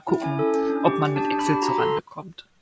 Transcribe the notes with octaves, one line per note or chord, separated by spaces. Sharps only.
E4
C#4 G#5
A4
C#4
D4
G4
G4
D4 A5
D4
B5
G4
F#4 A#5
A4 C6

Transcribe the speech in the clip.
gucken, ob man mit Excel zurande kommt.